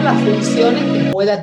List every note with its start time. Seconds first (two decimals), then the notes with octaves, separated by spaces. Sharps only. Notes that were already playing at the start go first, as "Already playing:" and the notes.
Already playing: C#3 G3 A#3 C#4 E4 B4 C#5
0.12 D#5
0.82 D#5